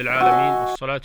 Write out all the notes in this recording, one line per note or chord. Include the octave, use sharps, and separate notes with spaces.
A5
E5
F#4
G#5
D#5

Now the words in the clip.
العالمين والصلاة